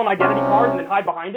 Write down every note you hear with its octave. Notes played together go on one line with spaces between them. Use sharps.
C2 C3 C#4 D4 F4 F#4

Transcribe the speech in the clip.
an identity card and then hide behind